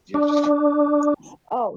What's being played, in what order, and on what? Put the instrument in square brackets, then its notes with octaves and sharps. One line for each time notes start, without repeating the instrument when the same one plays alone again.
[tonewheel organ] D4